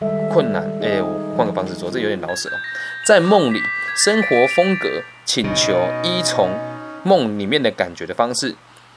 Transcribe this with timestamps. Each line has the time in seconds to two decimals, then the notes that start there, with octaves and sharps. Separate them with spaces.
0.01 D#3 G3 G#3 A4 E5
0.80 D#4 G#4 D#5
1.33 F3
1.92 F4
2.29 G#6
2.47 G6
2.64 A#6
3.04 F7
3.25 D6
3.51 B6
3.88 G#6
4.01 A6
4.22 D7
4.51 F7
5.44 B2 C#4 D#4 D#5